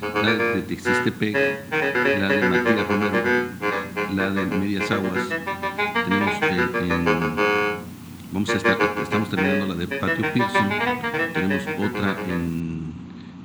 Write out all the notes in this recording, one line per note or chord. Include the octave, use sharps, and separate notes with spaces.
G#2
G#2
A#2
A#2
B2
C#3
D#3
C#3
B2
C#3
C#3
B2
B2
A#2
G#2
G#2
G#2
A#2
B2
G#2
G2
G#2
A#2
G2
G#2
G#2
A#2
A#2
B2
E3
G3
G3
G#3
A#3
A#3
G3
G#3
D#3
B2
A#2
G2
G#2
G#2
G#2
A#2
A#2
G#2
G#2
G#2
D#3
C#3
C#3
E3
D#3
G3
G3
G#3
A#3
B3
A#3
D#3
E3
D#3
C#3
D#3
B2
G#2
G2
G#2
G2